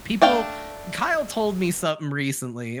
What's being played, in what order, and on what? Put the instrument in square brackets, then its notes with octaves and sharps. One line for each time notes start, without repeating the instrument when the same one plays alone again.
[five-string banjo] A3 D4 F5 G5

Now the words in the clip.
People, Kyle told me something recently.